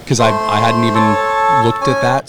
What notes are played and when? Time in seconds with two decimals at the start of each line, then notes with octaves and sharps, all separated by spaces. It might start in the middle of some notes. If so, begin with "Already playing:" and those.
0.19 A3 C5 C6
0.95 A4 C#5 A5
1.81 C#4 G#5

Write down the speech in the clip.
because I, I hadn't even looked at that.